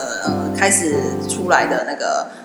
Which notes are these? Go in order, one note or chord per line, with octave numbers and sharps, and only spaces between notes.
G2 G3 C4 F4
G2 D3 F3 C4 G4
F3 D4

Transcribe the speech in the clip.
呃开始出来的那个